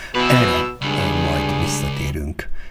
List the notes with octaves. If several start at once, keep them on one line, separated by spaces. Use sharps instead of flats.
B2 B3 E4 B4 E6
C#2 G2 G#4 D5